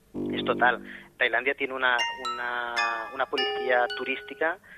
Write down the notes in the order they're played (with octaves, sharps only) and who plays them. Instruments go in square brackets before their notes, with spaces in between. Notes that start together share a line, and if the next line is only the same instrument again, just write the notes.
[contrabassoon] G1
[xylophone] A#5 A#6 C7
E6
G#5 D6 G#6 A6 C7
G#4 G5 A6
F#6 F#7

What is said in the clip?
es total. Tailandia tiene una, una, una policía turística